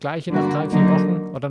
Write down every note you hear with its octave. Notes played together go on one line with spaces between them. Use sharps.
D3 G3 A#3 F#4
D3 F#3 A#3 D#4